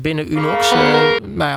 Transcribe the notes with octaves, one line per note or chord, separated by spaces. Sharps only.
C#3 A#3
B3
A#4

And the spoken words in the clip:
binnen Unox. maar